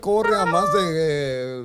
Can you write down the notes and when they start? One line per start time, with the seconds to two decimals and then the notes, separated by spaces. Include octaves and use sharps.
0.24 A#4
0.31 E5
0.38 A4
0.45 A#4
0.52 D5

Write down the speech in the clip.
corre a más de